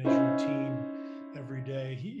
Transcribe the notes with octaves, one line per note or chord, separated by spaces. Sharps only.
C#4 D#4 E4 C5